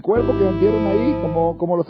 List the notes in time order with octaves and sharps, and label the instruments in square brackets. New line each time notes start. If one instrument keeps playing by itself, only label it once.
[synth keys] G#1 [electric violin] E4 [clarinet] G4
[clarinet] F3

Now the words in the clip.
cuerpo que entierren ahí, como, como los